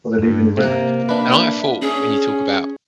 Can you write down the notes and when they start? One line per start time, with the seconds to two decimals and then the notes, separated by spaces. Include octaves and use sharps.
0.19 G2
0.57 C3 A#3
1.09 D4 B4 E5
1.82 C#4 G#4